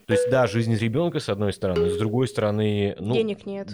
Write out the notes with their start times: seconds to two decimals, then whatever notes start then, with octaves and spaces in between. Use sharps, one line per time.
0.11 B4
1.76 G#4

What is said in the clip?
То есть, да, жизнь ребенка с одной стороны, с другой стороны, ну, денег нет.